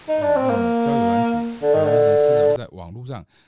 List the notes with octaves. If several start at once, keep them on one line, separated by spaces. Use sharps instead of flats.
D#4
D4
C4
A#3
D3
D#3
D3